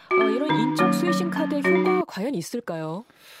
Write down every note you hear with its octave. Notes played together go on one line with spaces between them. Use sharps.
F#4
C#4
D#3 D#4
F#3 A#3 C#4
F#3
C#4
F#3 F#4
D#4
F#4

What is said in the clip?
어, 이런 인적 쇄신 카드의 효과가 과연 있을까요?